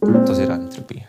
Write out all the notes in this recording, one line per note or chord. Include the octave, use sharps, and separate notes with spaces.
G#3
A#2
C4